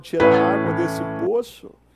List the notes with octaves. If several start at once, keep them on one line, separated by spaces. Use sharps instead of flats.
A2 E3 C#4 B4
A2 E3 C#4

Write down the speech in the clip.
tirar a água desse poço?